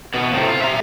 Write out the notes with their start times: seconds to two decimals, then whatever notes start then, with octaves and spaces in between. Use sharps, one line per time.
0.14 B2 B3
0.34 A2 C3
0.49 F4
0.62 E5 A#5